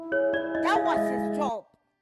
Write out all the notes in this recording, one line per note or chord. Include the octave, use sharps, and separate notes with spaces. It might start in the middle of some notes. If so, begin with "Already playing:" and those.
Already playing: E4
G#4 C#5
E4 D5
E4 D#5
G#4 F5
E5
G#3 D#5
E5
G#3